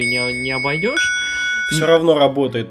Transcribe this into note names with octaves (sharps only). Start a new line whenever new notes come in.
C#7
F#6